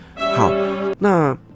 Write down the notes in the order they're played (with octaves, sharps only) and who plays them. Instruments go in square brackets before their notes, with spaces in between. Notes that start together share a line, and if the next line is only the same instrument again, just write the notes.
[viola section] G3 C#4 E5